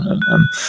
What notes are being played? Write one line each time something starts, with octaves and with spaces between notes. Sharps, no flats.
F#6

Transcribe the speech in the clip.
ähm,